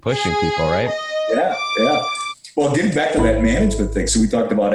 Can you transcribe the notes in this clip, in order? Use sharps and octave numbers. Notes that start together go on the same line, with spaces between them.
G#4
D#5
D6
G#1 E4 B5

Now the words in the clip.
pushing people, right? Yeah. Yeah. Well, getting back to that management thing. So we talked about